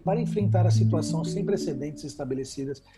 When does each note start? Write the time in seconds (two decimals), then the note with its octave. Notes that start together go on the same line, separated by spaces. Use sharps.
0.06 E3
0.23 A3
0.41 A2
0.57 A2
0.75 A3
0.92 D4
1.09 E3
1.26 F#4
1.44 A3
1.61 D4